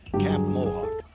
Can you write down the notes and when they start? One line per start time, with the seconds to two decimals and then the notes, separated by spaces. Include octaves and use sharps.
0.14 G2 D3 F#3 G4
0.30 G#4
0.48 G#4
0.66 G#4
0.83 A4